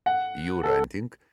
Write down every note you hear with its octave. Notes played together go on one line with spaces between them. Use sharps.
F#5
A4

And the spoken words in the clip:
Jų ranting